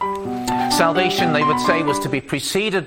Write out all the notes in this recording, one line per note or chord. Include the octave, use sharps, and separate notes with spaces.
G3 B5
B2
B2 A5
G5
D4 A5
G3 F#5
B2 G5
B2 C6
B5
D4 C6
G3 B5